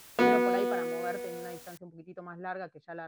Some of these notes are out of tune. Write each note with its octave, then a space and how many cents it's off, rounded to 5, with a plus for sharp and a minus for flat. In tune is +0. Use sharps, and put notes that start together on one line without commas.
B3 -25 F#4 -10